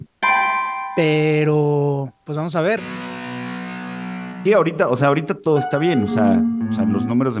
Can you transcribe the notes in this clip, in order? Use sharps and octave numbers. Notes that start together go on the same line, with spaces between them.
G5 A5 B5 C6
F#3 B3
F#5
G#4
A#3
A2
B3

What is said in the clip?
Pero, pues vamos a ver. Sí, ahorita, o sea, ahorita todo está bien, o sea, o sea, los números de